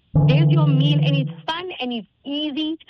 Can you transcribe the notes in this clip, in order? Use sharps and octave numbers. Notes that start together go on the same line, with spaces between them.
D3 E3